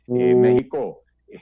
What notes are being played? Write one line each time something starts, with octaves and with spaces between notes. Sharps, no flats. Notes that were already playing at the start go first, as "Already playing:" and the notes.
B2